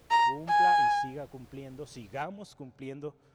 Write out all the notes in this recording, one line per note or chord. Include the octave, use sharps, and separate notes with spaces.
A#5
G#5